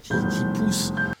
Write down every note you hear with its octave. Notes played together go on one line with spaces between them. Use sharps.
F1 E2 B2 G3 G6
G6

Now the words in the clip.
qui, poussent